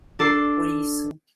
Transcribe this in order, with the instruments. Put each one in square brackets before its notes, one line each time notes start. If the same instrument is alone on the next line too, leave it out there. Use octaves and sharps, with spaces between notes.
[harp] D4 A4 D6 C7